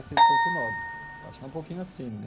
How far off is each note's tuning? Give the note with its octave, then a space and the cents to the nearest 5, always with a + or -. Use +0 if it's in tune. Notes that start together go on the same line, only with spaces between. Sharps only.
A#5 -15